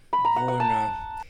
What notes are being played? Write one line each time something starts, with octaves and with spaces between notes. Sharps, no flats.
B5
A#5
F#5
F#5
A5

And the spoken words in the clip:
volna